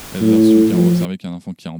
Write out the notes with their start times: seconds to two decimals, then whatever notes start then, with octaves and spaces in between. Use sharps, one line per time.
0.21 A2
0.73 F3